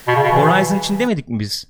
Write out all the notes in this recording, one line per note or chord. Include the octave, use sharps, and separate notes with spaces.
B2
C#3
B2
E3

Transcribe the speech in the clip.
Horizon için demedik mi biz?